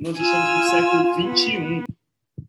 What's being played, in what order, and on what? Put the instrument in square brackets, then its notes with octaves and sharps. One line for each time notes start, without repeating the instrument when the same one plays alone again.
[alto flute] F4 [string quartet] G#5 E6 F6
[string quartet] B3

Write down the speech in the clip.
nós estamos no século 21